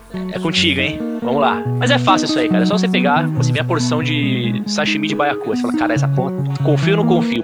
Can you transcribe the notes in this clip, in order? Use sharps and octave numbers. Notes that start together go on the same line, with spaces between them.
F#3
F#3
F#2
D#4
A#3
A#3
G#4
B2
B3
D#4
D#4
F#3
F#3
B3
D#3
B2
B2
B3
B2
G#3
G#3
G#3
D#4
G#4
G#4
B3
D#4
C#3
F#3
C#3
C#3
E3
A#3